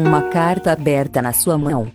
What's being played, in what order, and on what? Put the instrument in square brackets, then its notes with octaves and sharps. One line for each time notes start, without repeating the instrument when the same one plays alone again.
[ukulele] F#4 A#4